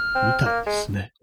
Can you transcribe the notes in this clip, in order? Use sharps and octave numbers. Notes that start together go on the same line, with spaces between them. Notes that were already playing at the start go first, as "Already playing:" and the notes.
Already playing: F6
C4
A#3
G#3